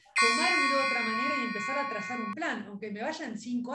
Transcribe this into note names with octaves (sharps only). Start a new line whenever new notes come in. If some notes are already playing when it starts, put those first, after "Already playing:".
C#6 F#6 A#6 C7 D7 D#7